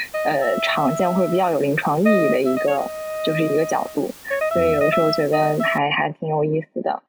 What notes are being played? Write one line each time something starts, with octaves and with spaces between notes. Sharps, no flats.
D#5
E5
D#5
E5
D#5
C#5
D#5
C#5
D#5
E5
D#5
E5
D#5
E5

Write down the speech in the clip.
呃常见或者比较有临床意义的一个，就是一个角度。所以有的时候觉得还还挺有意思的。